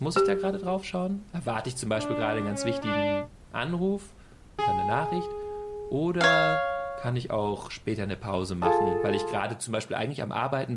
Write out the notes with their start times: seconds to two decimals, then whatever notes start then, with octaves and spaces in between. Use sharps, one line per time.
0.16 G4
1.94 D4
2.49 C#4
2.82 D4
4.59 G#4
6.21 C#5 F5
8.62 F4 G#4 A4 A5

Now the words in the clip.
Muss ich da gerade drauf schauen? Erwarte ich zum Beispiel gerade einen ganz wichtigen Anruf oder eine Nachricht? Oder kann ich auch später eine Pause machen, weil ich gerade zum Beispiel eigentlich am Arbeiten